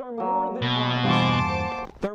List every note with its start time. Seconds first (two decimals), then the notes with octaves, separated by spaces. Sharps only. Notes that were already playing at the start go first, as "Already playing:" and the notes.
0.18 F#3 A#3
0.62 B2
1.04 E2 G2 F4 F#4 C5 G#5 A5 D6